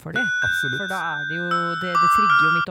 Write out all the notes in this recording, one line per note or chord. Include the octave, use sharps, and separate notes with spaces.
F#6
G6
E6
D6
F6